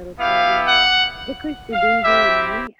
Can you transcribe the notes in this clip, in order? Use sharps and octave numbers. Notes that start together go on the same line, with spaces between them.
B3 E4 G4 F5
F#5
F5
C4 E4 G4 E5